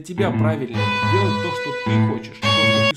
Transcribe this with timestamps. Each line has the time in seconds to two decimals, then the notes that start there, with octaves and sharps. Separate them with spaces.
0.18 A2
0.26 B2
0.34 A2
0.74 G#2 B4
1.02 G#2
1.86 A2
2.43 G#2 C#5
2.63 A2
2.74 A2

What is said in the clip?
тебя правильнее делать то, что ты хочешь и то, что ты